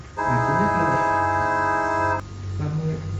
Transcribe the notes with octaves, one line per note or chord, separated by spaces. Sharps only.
D#4 E4 G#4 C5